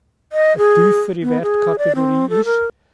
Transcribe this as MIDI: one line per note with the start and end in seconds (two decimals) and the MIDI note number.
0.33 0.57 75
0.58 1.01 68
1.22 1.41 59
1.42 1.76 68
1.78 1.92 74
1.95 2.28 60
2.30 2.41 69
2.45 2.65 70